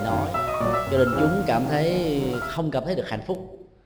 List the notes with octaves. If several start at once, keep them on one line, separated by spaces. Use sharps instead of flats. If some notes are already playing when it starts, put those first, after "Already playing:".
Already playing: F5 F6
F#2 D#3
B1 E5 E6
D#5 D#6
C#6
A#2 F#3 D5 D6
E5 E6
F#1
F6
E6
F2 C#3 E3 F5 F6
E2
C3 D#3
D#2
D3 F#3
F6
E5 E6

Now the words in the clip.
nói. Cho nên chúng cảm thấy không cảm thấy được hạnh phúc